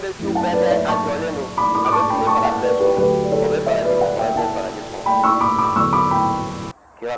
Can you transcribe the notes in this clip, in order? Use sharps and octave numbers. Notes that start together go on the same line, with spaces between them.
F#2 E3 A3
F#5 A5
B4 D5
C#5 E5
A5 C#6
B5 D6
B5 D6
D6
A5 C#6
G5 B5
A5 C#6
F#5 A5
B4 D5
G4 B4
D2 D3 F#3 A3 G4 B4
D5
A4 C#5
C#5 E5
B4 D5
D5 F#5
E5 G5
F#5 A5
G5 B5
C#6 E6
B5 D6
B5 D6
E2 D3 F#3 C#6 E6
B5 D6
G5 B5